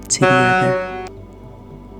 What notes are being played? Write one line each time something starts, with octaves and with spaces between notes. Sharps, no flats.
F#3